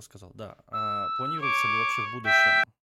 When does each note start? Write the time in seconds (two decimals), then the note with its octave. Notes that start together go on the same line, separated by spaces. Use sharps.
0.73 E6
1.41 C#5 D6
2.27 E5 G5 B6